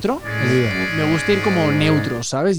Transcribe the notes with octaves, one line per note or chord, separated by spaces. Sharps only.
A2 G#3 C#4 G#4 D5
F#2
G#2
G#2